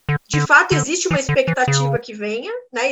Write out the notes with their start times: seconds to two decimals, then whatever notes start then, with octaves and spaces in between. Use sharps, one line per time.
0.09 D3
0.34 D3
0.72 D3
1.11 E3
1.29 D3
1.48 E3
1.68 C#3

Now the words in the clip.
de fato existe uma expectativa que venha, né?